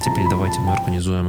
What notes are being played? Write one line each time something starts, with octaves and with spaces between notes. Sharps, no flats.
A5
F2 C3 F3 G#3 A#5
B5
A5
G5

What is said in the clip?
теперь давайте мы организуем